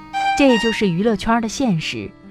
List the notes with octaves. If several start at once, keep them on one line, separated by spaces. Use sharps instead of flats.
G5
A#5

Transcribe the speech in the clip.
这就是娱乐圈的现实。